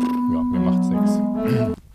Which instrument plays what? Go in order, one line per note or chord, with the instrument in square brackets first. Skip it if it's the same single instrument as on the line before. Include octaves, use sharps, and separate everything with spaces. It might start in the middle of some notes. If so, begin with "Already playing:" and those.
Already playing: [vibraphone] B3
[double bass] F#3
G#3
A3